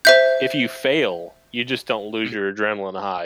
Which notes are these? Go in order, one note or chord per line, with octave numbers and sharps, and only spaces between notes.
C5 E5 G6